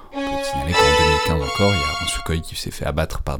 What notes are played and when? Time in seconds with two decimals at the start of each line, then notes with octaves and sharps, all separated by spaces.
0.14 C#4 G#5
0.72 A4 B4 B5 E6 A6
1.43 F5 C#6 F6